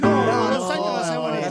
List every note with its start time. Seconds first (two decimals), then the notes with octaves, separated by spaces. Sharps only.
0.03 A2 G4